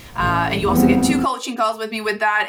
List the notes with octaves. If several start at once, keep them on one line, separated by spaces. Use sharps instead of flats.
A1
F1 E2 F3 G3 B3 C4